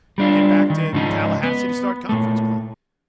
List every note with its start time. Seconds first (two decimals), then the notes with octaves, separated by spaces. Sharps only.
0.18 G3 D4 F4
0.70 D#3
0.93 G#2 C#3 F3 C#4 D#4
1.43 B3
2.09 A#2 A3